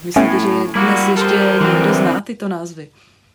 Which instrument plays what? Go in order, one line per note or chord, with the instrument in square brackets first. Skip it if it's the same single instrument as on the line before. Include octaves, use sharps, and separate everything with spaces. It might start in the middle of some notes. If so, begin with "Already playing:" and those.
[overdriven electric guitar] A2 [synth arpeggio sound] A3 B3 C#4
[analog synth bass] G3 [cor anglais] A#3 [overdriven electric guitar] E4 F#4
[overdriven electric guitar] A4 C5 [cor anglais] A#4
[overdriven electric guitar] D3 C4 [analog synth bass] E3